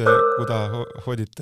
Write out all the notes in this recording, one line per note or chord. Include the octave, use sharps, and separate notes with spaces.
A#4 C5 C#5 D6 E6